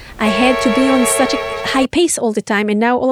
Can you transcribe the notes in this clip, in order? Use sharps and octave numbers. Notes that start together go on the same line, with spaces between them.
A4 A#4 C#5 E5 G5